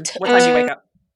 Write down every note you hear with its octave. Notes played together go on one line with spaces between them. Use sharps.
B3